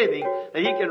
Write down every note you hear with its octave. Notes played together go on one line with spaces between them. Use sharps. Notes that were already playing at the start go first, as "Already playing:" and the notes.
F#4 C#5 G5
F#4 C#5 G5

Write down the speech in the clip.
living, that He can